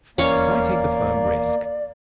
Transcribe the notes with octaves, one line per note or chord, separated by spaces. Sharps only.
D#1 E2 A#3 C#4 C#5 D5 F5